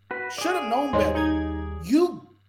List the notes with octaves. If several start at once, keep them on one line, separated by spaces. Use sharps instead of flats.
F#4 B4
G#4 D5
D#2 G#2 G3 C#5 D#5 C6
D#4 G#6